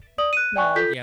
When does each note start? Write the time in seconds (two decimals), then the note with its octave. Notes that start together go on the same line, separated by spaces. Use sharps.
0.18 D5 D#6 F#7
0.33 F#6 D#7
0.56 D5 G5 G#5 C#6 F#6
0.75 F4 A4 G6 B6